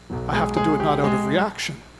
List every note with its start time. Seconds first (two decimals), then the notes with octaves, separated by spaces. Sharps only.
0.10 B1 B2 F#3
0.33 G#3 G#4
0.57 G#3 G#4
0.80 G4
1.03 G#3 G#4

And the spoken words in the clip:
I have to do it not out of reaction.